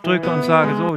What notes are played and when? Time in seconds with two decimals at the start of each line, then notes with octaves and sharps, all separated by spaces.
0.04 E3
0.23 B3
0.43 B3
0.63 G#3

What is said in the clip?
drücke und sage, so,